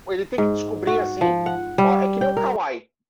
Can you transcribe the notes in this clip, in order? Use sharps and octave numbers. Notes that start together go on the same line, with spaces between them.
G#2
F#4
F3
F#5
G3
G5
A#4